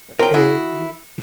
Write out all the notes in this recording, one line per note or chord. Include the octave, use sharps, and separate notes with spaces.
F3 F#3 A#4 G5
E4 F#4 G#4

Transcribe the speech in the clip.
eh,